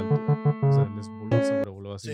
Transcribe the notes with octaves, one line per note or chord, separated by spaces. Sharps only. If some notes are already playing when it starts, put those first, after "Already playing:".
Already playing: A3
D3
D3
D3
C#3
A#2 C#4